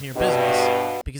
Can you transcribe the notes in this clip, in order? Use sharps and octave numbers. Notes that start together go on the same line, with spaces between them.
G2 B2